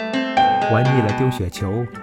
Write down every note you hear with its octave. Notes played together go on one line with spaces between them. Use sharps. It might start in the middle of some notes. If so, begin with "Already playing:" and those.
Already playing: A3
C4
B2 G5
G#3
B2
B2